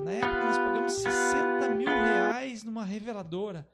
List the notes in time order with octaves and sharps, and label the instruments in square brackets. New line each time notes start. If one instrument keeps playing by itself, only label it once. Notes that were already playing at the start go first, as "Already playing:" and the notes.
Already playing: [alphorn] G4
[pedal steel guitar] B3 F4 B4
B3 F4 B4
[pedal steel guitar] B3 F4 B4 [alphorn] G#4